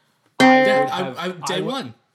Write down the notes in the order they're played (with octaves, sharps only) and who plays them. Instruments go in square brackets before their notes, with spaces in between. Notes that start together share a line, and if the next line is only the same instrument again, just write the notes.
[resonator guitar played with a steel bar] C4